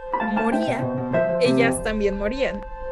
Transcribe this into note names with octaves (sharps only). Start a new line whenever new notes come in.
B5
A3 F5 A5
A3 F5 A5
A3 E5 G5
B2
B2
B2
F3 C5 E5
F3
C3
F2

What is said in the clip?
moría, ellas también morían.